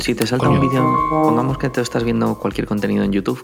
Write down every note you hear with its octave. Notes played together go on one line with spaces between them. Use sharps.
C6
F3 C#6
C#6
D#3 C6
C#6
D#3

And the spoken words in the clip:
si te salta coño, un vídeo, pongamos que te estás viendo cualquier contenido en YouTube,